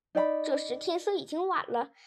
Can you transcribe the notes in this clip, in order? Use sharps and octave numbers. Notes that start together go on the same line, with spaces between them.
D#4 D5 F5 B5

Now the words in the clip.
这时天色已经晚了。